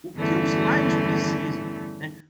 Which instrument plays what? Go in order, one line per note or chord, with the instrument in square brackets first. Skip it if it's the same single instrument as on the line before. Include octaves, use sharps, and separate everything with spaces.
[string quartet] E2 G2 D3 E3 A3 C#4